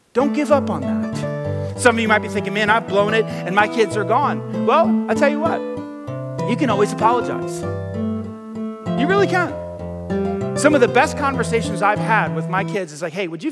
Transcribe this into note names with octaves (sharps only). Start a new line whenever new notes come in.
A3 D5
G2
A3 E5
D5
D3 E5
D5
G2
G2
G3
E3
B3 F5
E5
E3
D5
B3
E4
B2
A3
A3 C5
A3
A4
D4 B4
D4 B4
D4
C3
E3 B4
C4 C5
F4 D5
B4
C5
E3
C5
G2 D5
A3
A3
A3
F3 E5
F5
E5
C3
F2
F2
G3 D5
F5
C3 E5
D5
B3 C5
C5
F2
D5
E3 C5
D4
E3
E3
E4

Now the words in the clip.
Don't give up on that. Some of you might be thinking, man, I've blown it and my kids are gone. Well, I tell you what, you can always apologize. You really can. Some of the best conversations I've had with my kids is like, hey, would you